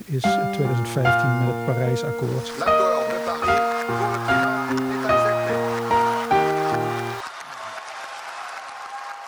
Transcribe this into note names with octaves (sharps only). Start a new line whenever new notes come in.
G3 F5
A#2
A#2 F5 F6
A#3
A#3
A#3
A#3 D#5 D#6
A#3
D#6
A#3 F5 F6
A#2
C3 F5 F6
C3
A#2 D#5 D#6
A#3
A#3 A#4 A#5
D#3 G4 G5
A#2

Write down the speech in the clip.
is 2015 met het Parijsakkoord. L'accord de Paris pour le climat est accepté.